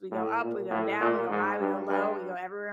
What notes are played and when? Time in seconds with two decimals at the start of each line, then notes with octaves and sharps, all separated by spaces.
0.12 A2
0.41 A#2
0.71 A2
1.01 A#2
1.30 G#2
1.60 G2
1.89 G2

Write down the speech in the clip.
We go up, we go down, we go high, we go low, we go everywhere